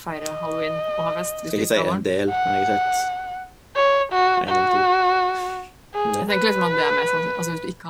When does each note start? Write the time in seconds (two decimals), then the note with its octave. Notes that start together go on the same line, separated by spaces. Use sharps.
0.13 D#5
2.30 F#5
3.76 C#5
4.12 F#4
4.48 F#4
5.94 G#4
6.29 B4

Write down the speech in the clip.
feire halloween og ha fest. Hvis skal ikke si en del, men jeg har sett én eller to. Jeg tenker liksom at det er mer sannsynlig. Altså Hvis du ikke